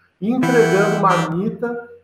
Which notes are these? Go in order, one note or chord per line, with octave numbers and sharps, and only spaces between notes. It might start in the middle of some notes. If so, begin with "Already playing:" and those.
E3 E4 F#5 G5
D4 G4